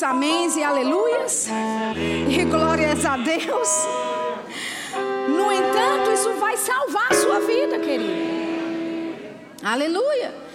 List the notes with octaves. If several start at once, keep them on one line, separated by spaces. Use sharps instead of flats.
E4 E5
C5 C#5 G5
C#5 B5
D#4 D#5 E5 C6
A#4 F5
A3
E2
D#5 B5
C4 G4
E4 F4 G#4 C#5 D5 F#5